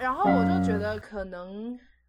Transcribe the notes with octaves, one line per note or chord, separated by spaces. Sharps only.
F#2 D5 F5 F6 B6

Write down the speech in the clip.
然后我就觉得可能，